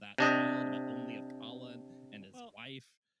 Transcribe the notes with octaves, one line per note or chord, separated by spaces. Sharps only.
C3 D4 D#5